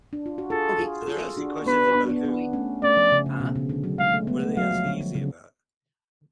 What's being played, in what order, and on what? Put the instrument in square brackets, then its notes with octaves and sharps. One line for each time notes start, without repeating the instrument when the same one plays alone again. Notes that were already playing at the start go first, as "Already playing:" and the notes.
[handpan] D4
F4
F#4
[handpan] F4 G#4 [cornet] A4
[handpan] F4 G#4
A4
F4 G#4
D4 F#4
[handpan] B3 D4 [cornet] B4
[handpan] B3 D4
B3 D4
B3 D4
A3 C#4
[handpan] A3 C#4 [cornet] D5
[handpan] F3
C#3
C#3
B2
C#3
D3
F#3
[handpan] G#3 [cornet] F5
[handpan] A3
G#3 B3
A3
[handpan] F#3 [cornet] F5
[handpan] F3
D3
F3
C#3